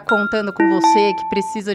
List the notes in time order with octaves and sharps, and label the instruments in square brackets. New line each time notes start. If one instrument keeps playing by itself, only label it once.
[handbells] F6
E4
A5